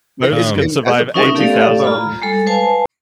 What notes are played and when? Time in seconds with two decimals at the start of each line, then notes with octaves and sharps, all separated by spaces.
1.14 C#4 D#4 A#4 E5
1.35 A3 G4 A4 D5 F5
1.84 F4 A#5 B5
2.22 G3 G#3 A4
2.47 B4 C5 F5 G#5 A5